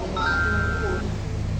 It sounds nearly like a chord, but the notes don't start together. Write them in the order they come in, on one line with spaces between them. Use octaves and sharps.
E6 F6 G6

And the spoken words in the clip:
um lado e um do outro.